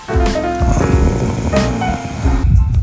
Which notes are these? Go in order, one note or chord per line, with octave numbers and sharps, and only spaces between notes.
A2 F3 A3 C4 F#4
F4
D#4
F4
C#3 F#3 A#3
A#2 A3 C4 D#5
F#5
F5
C#3 F3 C4